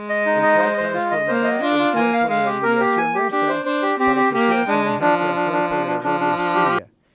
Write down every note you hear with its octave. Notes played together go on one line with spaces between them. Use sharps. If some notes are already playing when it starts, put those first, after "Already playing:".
Already playing: G#3
D#5
D#4
D#5
C5
C5
F4
D#5
A#3 C5
D#5
D4 F4
F4
A#3 G#5
F5
G#3 F5
G4
A#3 A#4
G4
G#5
G4
D4 G4
C5
D4 C5
G4
C4 G4
G4
A#3 G4
G5
G#3 D4
D4
F3 D4
D4
D4
D4
D4
D4
F3 D4
D4
D4
G4